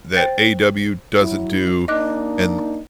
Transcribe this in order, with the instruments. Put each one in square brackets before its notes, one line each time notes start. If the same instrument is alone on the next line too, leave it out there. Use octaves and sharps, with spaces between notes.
[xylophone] C5 G5 A6
[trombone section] F#3 E4
[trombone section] A#3 D4 D#4 [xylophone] D#5 D6 F#6